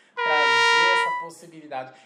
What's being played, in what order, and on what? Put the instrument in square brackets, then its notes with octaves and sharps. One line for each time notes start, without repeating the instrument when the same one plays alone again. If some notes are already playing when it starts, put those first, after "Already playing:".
[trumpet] A#4 [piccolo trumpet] B5